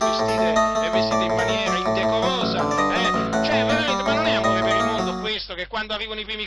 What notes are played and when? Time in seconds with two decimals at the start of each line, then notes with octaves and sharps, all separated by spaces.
0.01 A3 G4
0.19 A2
0.29 A4
0.38 A2
0.56 A3 D#5
0.75 A3
0.93 A2
1.11 A2 D5
1.30 A2
1.39 A#4
1.48 A3
1.66 F#3 D5
1.86 A2
2.03 A2
2.23 F#3
2.41 A1
2.59 D3
2.71 D5
2.78 G2 D#5
2.96 F#3
3.05 D#5
3.14 A1
3.33 A2 F#5
3.52 A2
3.70 A#3
3.88 G3
4.06 A2
4.25 A2
4.44 A2 D#5
4.62 A2
4.71 D#5
4.80 A#3
4.99 F#3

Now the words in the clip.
vestite, e vestite in maniera indecorosa, eh. cioè veramente, ma non è amore per il mondo questo, che quando arrivano i primi